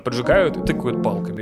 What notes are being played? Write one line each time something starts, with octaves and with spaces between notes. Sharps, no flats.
A#3 C#4
C4 D#4
A#3 C#4
F#3
A3
D#3 F#3
F3 A3